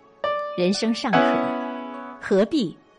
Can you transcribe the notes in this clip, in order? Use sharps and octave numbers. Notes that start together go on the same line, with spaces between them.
D5
B3 C#4 E4 F#5 G#5